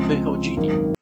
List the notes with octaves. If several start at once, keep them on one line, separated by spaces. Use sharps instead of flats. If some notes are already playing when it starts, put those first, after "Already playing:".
Already playing: C#2 C#3 F3 G#3 C4
G#1 F#2 D#3 A#3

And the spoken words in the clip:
wychodzili